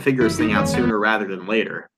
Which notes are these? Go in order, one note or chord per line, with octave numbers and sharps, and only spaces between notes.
F#1 E4
D#4
E2 D#3 G#3 B3
C#4
B3